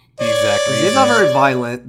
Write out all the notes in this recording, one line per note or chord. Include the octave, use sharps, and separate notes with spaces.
C#5 D5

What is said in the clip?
the exact reason. It's not very violent.